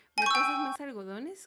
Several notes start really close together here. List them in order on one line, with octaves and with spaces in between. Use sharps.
G#5 G6 C#6 E6 G5